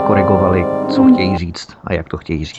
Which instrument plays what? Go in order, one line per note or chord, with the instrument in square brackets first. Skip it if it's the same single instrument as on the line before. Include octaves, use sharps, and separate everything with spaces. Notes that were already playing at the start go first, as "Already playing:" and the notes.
Already playing: [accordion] G#2 D#3 G3 C4 D5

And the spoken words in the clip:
korigovali, co hmm. chtějí říct a jak to chtějí říct.